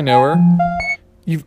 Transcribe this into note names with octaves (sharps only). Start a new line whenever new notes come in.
G#5
F3
F5
C#7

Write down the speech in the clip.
know her. You've